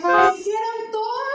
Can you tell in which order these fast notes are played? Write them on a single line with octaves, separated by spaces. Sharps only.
F4 C5 G#4 F#5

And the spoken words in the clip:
hicieron todo